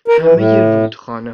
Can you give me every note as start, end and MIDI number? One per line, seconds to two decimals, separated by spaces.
0.08 0.17 70
0.22 0.34 52
0.35 0.85 45